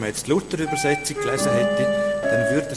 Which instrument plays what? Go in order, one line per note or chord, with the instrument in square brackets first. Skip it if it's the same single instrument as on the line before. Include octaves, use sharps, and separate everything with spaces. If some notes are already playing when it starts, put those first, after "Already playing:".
[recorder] G5
G#4
[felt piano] G3 G#3 [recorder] D5
[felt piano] C#4 D#5 E5 [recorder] C#5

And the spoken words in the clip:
man jetzt die Luther-Übersetzung gelesen hätte, dann würde der